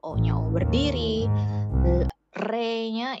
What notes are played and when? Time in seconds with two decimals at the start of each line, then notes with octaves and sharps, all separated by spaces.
0.12 A1
0.59 D#2
1.18 G#2
1.69 C2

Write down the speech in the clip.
O-nya O berdiri, Re-nya